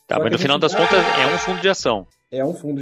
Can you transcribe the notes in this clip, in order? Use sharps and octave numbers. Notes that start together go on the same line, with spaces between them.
A4 F5 G5 G#5 A#5 D6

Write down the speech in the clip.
Tá, Só mas no final das contas é um fundo de ação é um fundo